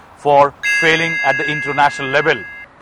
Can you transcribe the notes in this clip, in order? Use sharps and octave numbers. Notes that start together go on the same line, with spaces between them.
G#6 C7 E7 F7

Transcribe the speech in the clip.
for failing at the international level.